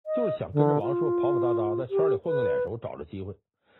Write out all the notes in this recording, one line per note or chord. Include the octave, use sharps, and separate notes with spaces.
D#5
D3
F4
G4
B4